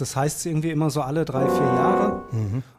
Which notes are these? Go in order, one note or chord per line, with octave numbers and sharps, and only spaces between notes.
F#2 F3 G3 B3 F#4 C5